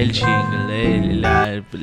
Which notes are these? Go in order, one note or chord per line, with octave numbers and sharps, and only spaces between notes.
A2 C4
A2 D#3 B3 C5
F#1 F#2 C#3 E3 C4
D2 G2
D#2 E3 G4 F#5 G#5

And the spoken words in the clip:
El jingle, el, la- el-